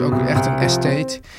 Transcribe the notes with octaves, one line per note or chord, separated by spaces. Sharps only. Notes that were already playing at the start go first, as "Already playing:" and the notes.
Already playing: B2
C2
C2
F3
C4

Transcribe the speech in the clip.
ook echt een estate.